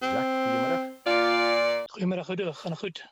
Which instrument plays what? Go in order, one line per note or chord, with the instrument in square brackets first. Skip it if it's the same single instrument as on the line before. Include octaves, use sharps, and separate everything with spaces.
[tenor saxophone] C4
[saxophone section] A#2 D5 [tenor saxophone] F4